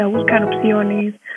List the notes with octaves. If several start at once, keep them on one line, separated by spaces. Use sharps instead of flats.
A2 E3 G#3 G#4 B4
E4 G#4
F#4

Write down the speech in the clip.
a buscar opciones,